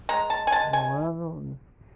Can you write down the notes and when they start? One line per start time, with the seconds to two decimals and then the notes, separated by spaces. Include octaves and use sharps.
0.09 G#3 A#5
0.30 A5
0.47 G#5
0.52 G#3 A5
0.73 G#5